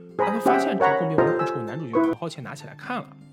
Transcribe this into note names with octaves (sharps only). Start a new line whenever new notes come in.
G#4 C5 A#5 B5 D#6
C#4 G4 C5 E5 F#5 G5
A#4 C#5 F#5 A#5 B5
F4 G4 A4 C5 D#5 A#5
G#5 E6
E4 B4 C#6